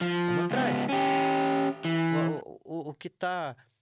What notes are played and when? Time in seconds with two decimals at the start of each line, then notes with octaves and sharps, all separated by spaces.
0.01 F3
0.51 C#2 B3
0.89 C#4 G4
1.85 E3